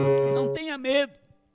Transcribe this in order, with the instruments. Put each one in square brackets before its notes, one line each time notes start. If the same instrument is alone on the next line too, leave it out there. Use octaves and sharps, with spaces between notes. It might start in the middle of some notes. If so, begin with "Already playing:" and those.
Already playing: [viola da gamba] C#3